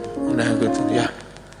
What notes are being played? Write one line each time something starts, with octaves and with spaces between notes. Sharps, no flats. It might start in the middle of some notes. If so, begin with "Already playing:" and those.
Already playing: F4 G#4 A#4
C#4
D#4
C#4
F4
D#4
F4